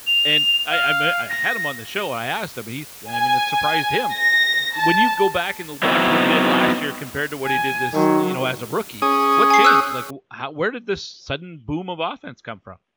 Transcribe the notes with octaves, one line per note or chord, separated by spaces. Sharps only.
F7
F5
A#6
G#5
A#6
A5
F#3 B3 C4 D#4 E4 C#5
G#5
D#3 F#3
C#4 G#4 D#6
G#5 C7
E6 F#6 G6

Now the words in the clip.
And I, I, I had him on the show. And I asked him. He's. I mean, it surprised him. When you go back and watch what he did last year compared to what he did this, you know, as a rookie, what changed? Like, how, where did this sudden boom of offense come from?